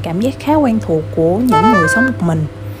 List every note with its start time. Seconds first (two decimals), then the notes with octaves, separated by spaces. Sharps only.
1.52 A4
1.62 A4
1.73 D5
1.83 C5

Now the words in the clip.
cảm giác khá quen thuộc của những người sống một mình.